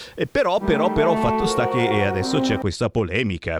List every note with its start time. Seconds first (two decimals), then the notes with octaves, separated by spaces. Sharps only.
0.61 D#3 G3 A3
0.96 A3 F#4
1.45 D#3 F3 A#4
2.19 C3 D#3 G3 C4